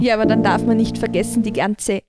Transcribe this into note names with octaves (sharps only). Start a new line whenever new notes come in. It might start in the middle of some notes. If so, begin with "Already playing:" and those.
A#2 F3 A3 D4